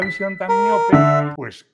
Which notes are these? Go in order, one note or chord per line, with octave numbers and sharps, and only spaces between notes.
B6
A#4
D3 E5